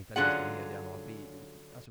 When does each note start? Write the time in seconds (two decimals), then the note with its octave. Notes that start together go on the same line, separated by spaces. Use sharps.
0.16 D3 F#3 C#4 F4 G#4 F#5